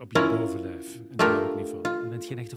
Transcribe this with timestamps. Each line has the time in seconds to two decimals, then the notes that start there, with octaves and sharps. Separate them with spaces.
0.15 C#4 E4 F4 A#4
1.19 A3 D4 F4 G4 A#4
1.85 F4